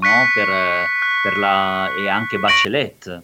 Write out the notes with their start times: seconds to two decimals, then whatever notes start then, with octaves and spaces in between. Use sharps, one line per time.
0.02 C#6 F#6 B6 C#7
1.02 F#6
2.48 C#6 A#6 D7 F#7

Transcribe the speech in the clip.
no? per, per la, e anche Bachelet,